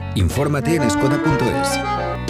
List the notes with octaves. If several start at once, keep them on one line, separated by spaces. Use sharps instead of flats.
A#3
D4
D4
E4
A#4
A5
C#4
G5
G#4
F3